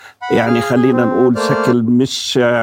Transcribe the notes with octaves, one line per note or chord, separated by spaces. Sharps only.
F#5 B5
G#4 F5 F6
G#4
C4
A3 A#3 C5 D5 F6